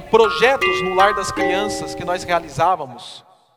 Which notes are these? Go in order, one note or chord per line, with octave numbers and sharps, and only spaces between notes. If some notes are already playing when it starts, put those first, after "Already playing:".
C#6 D#6 F6
F#4 D6 B6 C7 D#7 F7
C6 D6 D#6 G6 A#6
D#4 G4 C#5 G5 B6